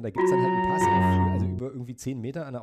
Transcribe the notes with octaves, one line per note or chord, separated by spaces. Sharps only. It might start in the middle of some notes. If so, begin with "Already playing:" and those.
F#3 F4 F#4 A#5
F#2 F4 G#4